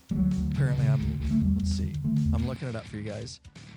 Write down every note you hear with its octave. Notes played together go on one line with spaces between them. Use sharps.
G3
D2 F#3
D2
C#3
C#3
D2
D2
A3
E2 G3
E2
D3
D3 A3
E2